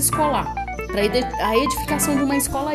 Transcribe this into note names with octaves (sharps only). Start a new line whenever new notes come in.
D3 A3 C4 D6
C6
B5
A5
G5
F#5
A4
F#4
E3 B3 E5
F#5
G5
A5
B5
C6
C6
A5
D3 G3 B3 D5
E5
D5
B4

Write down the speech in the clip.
escolar para a edificação de uma escola